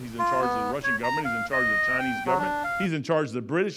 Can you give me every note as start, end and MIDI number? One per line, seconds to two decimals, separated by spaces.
0.19 0.41 65
0.41 0.71 59
0.84 0.96 73
1.03 1.19 82
1.25 1.46 77
1.52 1.98 75
1.99 2.24 79
2.26 2.38 54
2.38 2.63 62
2.64 2.84 77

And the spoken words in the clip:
He's in charge of the Russian government. He's in charge of the Chinese government. He's in charge of the British.